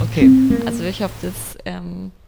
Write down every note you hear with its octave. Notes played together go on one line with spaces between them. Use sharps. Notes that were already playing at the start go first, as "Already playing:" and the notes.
Already playing: A2
C4
A#3